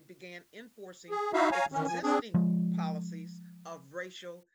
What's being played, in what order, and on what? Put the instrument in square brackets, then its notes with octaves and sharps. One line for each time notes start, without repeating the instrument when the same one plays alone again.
[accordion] G#4
D#4 E4 F#4 E5 F5
C#5 F5 G#5 A#5
D#3 E3 C#4
F3 G#5
C4 D4 G#4
[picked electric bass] F3 G#3